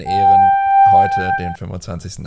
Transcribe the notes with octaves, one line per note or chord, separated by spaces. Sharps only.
G5